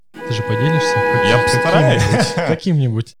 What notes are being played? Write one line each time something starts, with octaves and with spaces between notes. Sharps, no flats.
B4 G#5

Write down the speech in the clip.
Ты же поделишься? Каким, Я постараюсь. Каким-нибудь.